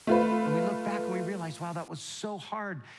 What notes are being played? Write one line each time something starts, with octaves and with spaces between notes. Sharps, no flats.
A3 F4 B4